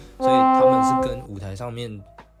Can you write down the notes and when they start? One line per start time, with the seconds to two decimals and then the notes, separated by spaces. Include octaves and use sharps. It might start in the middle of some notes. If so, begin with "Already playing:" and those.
0.21 C4
0.62 C4